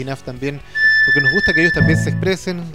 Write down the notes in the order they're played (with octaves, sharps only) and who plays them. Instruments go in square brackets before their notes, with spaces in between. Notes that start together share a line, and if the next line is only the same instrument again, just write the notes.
[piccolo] A6
[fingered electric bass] A2 E3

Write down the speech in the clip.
INAF también, porque nos gusta que ellos también se expresen